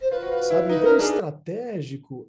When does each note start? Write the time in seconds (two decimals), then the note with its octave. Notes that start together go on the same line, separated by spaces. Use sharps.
0.01 C5
0.11 F4 B4
0.22 F#4
0.31 F4
0.50 E4
0.69 D#4 B4
0.84 A#4
0.99 D4 G#4